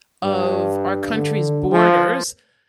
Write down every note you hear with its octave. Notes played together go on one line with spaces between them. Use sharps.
G2
D3
F3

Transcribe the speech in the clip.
of our country's borders